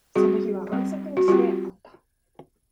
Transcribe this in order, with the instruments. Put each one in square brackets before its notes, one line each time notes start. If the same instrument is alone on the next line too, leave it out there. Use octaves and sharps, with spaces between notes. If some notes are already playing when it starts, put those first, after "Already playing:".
[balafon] G3 C4 F#4 G#4
G3 C4
F#4
G3 C4 F4 G4